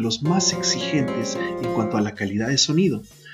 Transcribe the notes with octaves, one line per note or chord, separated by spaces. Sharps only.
F3 G3
F#3
F3 F#3
C#4
G#3
G3 C4
F3
F3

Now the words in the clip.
los más exigentes en cuanto a la calidad de sonido,